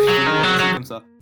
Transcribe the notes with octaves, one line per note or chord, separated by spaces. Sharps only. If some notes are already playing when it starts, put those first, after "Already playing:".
Already playing: G#4
F#3
D#3
F#3
F#3